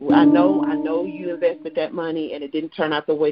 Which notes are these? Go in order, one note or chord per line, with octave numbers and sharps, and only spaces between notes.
D4 D#4